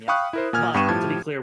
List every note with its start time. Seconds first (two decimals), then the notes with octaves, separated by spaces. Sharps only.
0.08 F5 G5 B5 C#6 D#6 F#6
0.33 E4 A#4 C5
0.53 A#2 G#5 F6 G#6
0.74 G2 B3 G5 C#6 D#7 E7
0.89 A2 F3 G4 A5 G#6